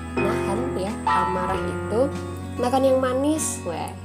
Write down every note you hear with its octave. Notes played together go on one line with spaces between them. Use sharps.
C3 F3 D#7
A5 B5 D6 E6 A#6
F3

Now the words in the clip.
nahan ya amarah itu. Makan yang manis wah